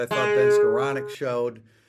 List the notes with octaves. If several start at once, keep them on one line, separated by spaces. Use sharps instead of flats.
G#3